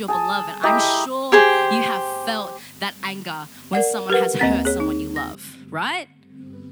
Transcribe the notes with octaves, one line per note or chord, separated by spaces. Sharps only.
G#4 A5
E4 G4 D#5 A#5
G4 G#4 C5
A#4 D5 F#5
G4 A#4 B4 F#5
D#2 A#3 C4 F#5 A6
G#4 C#5
D#4
A#6